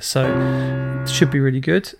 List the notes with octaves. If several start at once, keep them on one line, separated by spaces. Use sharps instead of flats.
C2 C3 F3 C#5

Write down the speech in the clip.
So it should be really good.